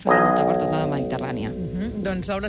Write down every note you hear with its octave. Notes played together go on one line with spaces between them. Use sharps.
B1 G#4 D#5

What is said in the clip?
fer-lo voltar per tota la Mediterrània. Uh -huh. Doncs, Laura,